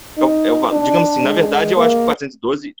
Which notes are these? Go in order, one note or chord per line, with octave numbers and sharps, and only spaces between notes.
D#4
D4
G#3
A#3